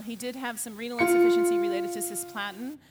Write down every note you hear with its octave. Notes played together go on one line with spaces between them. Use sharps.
F4 C#7